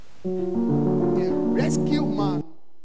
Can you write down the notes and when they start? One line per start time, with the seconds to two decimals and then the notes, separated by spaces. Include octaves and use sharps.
0.24 F#3
0.39 F4
0.54 A#3
0.69 D3
0.85 F#3
1.00 F4
1.15 F#3
1.30 D4
1.44 A#3
1.59 D#3
1.75 F#3
1.90 D4
2.04 G#3
2.19 D3